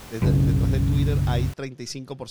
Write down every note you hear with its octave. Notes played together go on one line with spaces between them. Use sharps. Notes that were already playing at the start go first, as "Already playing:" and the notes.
F#1 B1 C#3